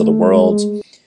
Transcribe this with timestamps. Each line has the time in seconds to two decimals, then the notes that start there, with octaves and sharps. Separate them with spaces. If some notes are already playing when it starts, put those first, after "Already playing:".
Already playing: A3
0.23 G#3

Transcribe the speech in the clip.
of the world,